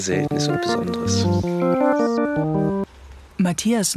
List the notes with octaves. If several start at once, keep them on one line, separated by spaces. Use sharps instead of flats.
D3
D3
F4
A#3
A#3
G2
F3
F3
C4
D4
A#3
D4
D#3
G3